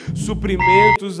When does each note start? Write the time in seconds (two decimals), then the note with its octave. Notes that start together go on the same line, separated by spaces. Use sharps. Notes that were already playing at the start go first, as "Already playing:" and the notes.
0.07 G#1 D3 F3
0.18 A#1 G#3 D4
0.60 D#1 C2 A#5 B6 C7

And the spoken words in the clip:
suprimentos